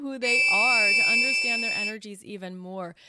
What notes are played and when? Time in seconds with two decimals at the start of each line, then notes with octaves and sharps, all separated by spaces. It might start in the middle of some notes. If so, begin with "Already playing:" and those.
0.24 D7 E7